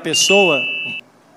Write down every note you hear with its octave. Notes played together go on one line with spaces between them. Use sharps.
F7
F#7
E7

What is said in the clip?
pessoa